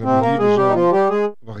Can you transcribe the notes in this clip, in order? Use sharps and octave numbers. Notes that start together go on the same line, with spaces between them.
C3 C4
A#3 A#4
G#3 G#4
G3 G4
D#4
F3 F4
G3 G4
G#3 G#4